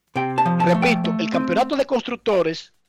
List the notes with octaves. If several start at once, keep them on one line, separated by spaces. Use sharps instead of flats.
C3 G5
A5
F3
A5
A3
G5
A3
C4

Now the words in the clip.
Repito, el campeonato de constructores,